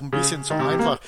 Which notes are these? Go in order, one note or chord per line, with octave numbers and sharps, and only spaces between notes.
C#3
D#3
C3
C3
A#3